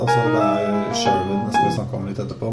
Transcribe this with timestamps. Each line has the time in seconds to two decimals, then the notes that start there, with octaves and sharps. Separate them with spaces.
0.07 A#4 G#5
0.23 D#4
0.40 E5
0.56 G#3
0.72 E4
0.89 A#3
1.05 G3 G#5
1.22 G3
1.38 A#3
1.54 E3 G#5